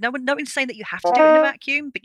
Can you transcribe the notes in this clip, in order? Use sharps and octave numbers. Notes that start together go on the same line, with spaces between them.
F3
B3
D#4